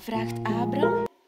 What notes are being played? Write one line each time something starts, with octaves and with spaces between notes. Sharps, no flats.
A#2
F3 G#3
A#4